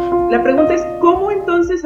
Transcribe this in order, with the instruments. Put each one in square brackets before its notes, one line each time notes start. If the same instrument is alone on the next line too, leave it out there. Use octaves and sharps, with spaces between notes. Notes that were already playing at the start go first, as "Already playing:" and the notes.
Already playing: [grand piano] F4
F4
D#5